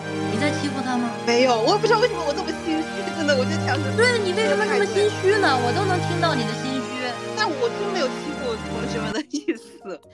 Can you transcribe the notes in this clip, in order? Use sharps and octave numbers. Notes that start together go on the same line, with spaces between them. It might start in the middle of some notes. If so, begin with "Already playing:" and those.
Already playing: G#2 D#3 G3 G5
A#2 G#3 G#5
G#5
D#2 D#3 G#3
A#2 G3 G5
F5
G#2 G3
A#2 G3 G5
G#2 D#3 G#3
G#5
G#2 D#3 G#3 G5
D#5
A#2 G#3 D#5
A#2 F3 G#3 F5
F5
D#2 D3 G3